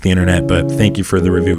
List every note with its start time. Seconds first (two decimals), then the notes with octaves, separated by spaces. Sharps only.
0.18 C#3 E3 C#4 E4
1.12 F#2 E3 G#3 G#4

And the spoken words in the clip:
the internet, but thank you for the review.